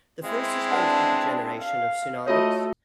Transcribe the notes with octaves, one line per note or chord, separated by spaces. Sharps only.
G#3 C4 E4
D4 B4 F#5
F5
A3 F4 F#4 C#5 D#5